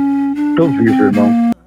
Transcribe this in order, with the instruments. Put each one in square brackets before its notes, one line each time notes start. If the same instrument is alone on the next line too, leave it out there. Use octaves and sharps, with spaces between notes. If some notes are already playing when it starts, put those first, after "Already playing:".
Already playing: [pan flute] C#4
D4
C#4
C4
A#3